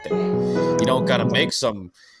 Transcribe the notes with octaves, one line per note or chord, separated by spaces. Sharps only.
F#3 G#4
B2
E3 B4
G#3
F#3
B2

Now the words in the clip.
there. You don't gotta make some